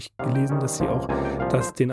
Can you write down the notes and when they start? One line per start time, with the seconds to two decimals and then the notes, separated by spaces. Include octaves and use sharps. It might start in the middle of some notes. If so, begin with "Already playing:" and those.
0.19 C3 D#3 G3 C#4 F5
0.35 G5
0.49 C3 D#3 G3 C#4
0.80 C#2 C3 F3 A#3
1.09 C#2 C3 F3 A#3 G#5
1.25 G5
1.39 C2 A#2 F3 F5
1.61 C5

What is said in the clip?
ich gelesen, dass sie auch das den